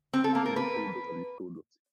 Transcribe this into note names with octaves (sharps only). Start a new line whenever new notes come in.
C4
A4
A#3
A#4
B4